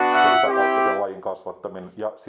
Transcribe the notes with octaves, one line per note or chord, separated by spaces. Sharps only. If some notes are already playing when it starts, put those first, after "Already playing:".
Already playing: B3 D4 F#4
E5 F#5
C4 E4 G4